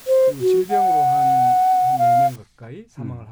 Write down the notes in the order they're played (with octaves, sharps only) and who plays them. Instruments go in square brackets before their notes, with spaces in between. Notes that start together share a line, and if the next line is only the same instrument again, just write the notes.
[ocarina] C5
F#4
F#5
F5